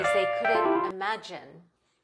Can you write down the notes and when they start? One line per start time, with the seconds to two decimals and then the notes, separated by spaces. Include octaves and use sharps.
0.04 D5 F5
0.45 E5 G5
0.55 F4 A4
0.65 E4 G4
0.75 F4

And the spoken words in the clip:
is they couldn't imagine